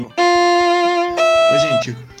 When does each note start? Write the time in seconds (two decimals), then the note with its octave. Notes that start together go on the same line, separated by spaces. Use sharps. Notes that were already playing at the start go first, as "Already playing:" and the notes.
0.16 F4
1.16 E5